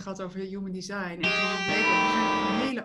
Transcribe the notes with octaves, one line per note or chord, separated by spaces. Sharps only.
G#3 G4
D#3 A3
B5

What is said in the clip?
gehad over human design. En toen bleek ook, we zijn ook gewoon hele